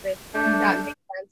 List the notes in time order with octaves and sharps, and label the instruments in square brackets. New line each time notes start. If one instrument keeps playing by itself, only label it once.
[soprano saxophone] A3 [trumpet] D4 [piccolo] G6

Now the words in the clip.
If that Mhm. makes sense.